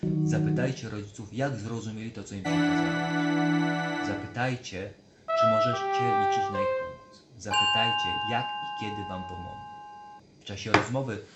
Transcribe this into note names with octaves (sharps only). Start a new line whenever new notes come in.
D#3 F#3
E3 D4 F#5 B6
E5
G4
C5
G#5 C6 G6 F7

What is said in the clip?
zapytajcie rodziców, jak zrozumieli to, co im przekazałeś. Zapytajcie, czy możecie liczyć na ich pomoc. Zapytajcie, jak i kiedy Wam pomogą. W czasie rozmowy